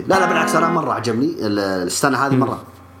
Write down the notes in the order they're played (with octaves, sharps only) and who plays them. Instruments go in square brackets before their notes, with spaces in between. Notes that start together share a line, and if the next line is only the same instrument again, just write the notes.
[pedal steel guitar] G#3 B3 F4 G#4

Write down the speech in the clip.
لا لا بالعكس أنا مرة عجبني ال- السنة هذه مرة.